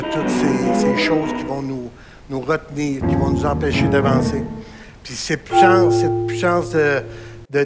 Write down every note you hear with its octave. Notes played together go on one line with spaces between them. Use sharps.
E4 D#5
B2 D3 F#3 G3 B3 C4
G#3 B3 F4
B4
D#4 E4
B3 D#4 A#4
G1 D#2 F3 C#4
D#2
C#2 F#2 A2 C#3
B2 D#3 E3 A#3
D#1 A3
A2 F4 G5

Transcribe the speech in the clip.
toutes ces, ces, choses qui vont nous, nous retenir, qui vont nous empêcher d'avancer. Puis cette puissance, cette puissance de, de